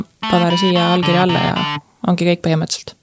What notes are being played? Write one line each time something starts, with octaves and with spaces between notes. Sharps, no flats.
A3
G3
A3
D3
C3
D3